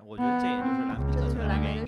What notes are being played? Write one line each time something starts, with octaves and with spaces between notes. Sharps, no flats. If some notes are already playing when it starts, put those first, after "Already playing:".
B3
C4
C#2
D2